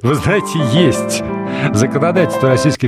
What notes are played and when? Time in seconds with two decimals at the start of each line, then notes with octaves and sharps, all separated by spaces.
0.07 D3 D6
0.24 D3
0.33 C6
0.41 G3
0.59 A2 D5
0.77 F3 C5
0.94 A2 D5
1.11 E3
1.28 G3
1.46 C3
1.64 A2
1.81 E3
1.98 A2
2.16 E3 C5
2.33 E3 C5
2.50 C3 C5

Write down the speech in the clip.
Вы знаете, есть. Законодательство Российской